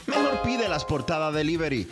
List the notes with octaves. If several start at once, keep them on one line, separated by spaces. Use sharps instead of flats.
G#4 C5 D#5 F5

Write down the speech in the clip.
Mejor pide las portadas delivery.